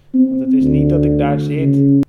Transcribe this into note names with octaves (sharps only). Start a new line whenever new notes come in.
C4
D2
C#3